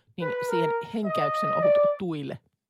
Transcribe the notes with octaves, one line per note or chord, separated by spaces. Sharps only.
B4
A#4
D#5
D5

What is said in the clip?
niin siihen henkäyksen ohut tuille.